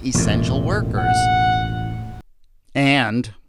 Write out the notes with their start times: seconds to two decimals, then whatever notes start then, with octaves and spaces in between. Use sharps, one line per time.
0.14 E1 A1 F2 A#2
0.99 F#5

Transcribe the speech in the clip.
essential workers. And,